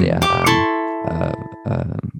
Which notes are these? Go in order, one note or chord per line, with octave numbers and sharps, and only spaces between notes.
G4 D6
E4 A4 C6 C#6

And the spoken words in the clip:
sehr hm. äh, äh,